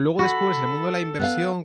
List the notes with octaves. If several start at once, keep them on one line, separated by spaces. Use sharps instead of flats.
F#4 A4 B5
B3 E5 F5 F#6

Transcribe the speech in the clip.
luego descubres el mundo de la inversión,